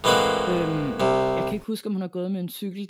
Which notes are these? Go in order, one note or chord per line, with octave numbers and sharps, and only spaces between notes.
A2 E3 G#3 A#3 C4 F#4
C2 C3